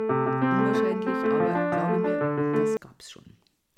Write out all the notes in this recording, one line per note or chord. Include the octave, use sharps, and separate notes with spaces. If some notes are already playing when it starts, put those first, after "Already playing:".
Already playing: A3
C3
C3
C4
A3
A3
A3
C4
A3
F3
D4
F3
A3
D4
D3
D3
A3